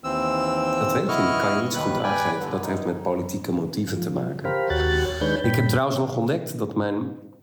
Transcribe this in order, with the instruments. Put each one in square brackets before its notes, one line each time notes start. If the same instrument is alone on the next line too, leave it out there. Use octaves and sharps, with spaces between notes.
[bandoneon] D#2 E3 C4 E6
B3 E4 D#5 C#6 F6
D#2 D#3 G3 B4 F#6
B4 D5 G5 G#5
G2 D3
D#4
[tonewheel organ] F3
G4 A#4 C5 F5 B5
D#2 F#4 G4 C#5 F#6 A6
D#3 G#3 D4 B4 C#5 G6
G2 A#2 G5 B5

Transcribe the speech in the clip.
Dat weet je, kan je niet zo goed aangeven. Dat heeft met politieke motieven te maken. Ik heb trouwens nog ontdekt dat mijn,